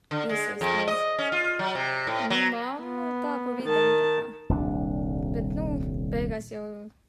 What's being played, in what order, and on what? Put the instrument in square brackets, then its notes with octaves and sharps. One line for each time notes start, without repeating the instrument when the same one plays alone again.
[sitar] D3
G#3
F2
D#5
C#4
F4
F#3
C3
A2
F#3
[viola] B3
D#3 A5
[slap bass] D#1 C2 D4